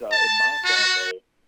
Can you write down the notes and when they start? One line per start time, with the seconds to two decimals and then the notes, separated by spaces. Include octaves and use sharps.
0.12 A5
0.65 F#4